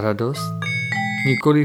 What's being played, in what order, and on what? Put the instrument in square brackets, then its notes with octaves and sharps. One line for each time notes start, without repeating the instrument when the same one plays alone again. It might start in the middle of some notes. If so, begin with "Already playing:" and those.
[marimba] A2 E3 D#6
[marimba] B2 [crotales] G#6 C#7
[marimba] G#3 G5 [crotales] B6
[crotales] C7 C#7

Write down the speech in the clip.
radost, nikoli